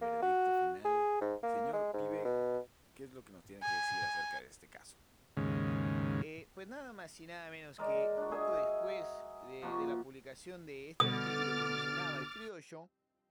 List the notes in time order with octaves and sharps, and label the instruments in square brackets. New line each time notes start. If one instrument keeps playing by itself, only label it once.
[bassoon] A#3
F#4
G#4
G#2
A#3
G#3
G#2
B2
[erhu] G#5
[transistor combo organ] D#2 G#2 C#3
[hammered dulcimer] G#3 A#4 D5
D4 F#4
G#4 D#5 E5 G#5
F3 A#3 F#4 C#6
[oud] B2 D3 [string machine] D6 F6 A6 [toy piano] D#6